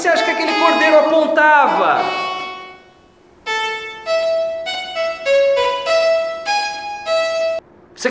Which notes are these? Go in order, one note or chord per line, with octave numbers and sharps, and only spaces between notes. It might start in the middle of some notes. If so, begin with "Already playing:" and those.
A4
G#4
E4
F#4
A4
E5
F#5
E5
C#5
B4
E5
G#5
E5